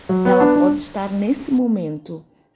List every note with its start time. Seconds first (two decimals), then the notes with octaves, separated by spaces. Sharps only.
0.09 F#3
0.25 B3
0.40 D4
0.56 D4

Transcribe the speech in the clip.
ela pode estar nesse momento